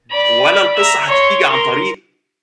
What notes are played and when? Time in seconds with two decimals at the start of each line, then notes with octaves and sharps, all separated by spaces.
0.11 D5 B5
0.76 E5 A#5
1.07 C#5 C6
1.48 A#4 C6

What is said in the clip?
ولا القصة هتيجي عن طريق